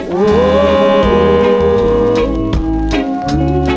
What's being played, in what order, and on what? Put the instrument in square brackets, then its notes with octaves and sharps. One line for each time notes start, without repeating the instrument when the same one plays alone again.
[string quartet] G3 G#3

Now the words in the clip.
Oh,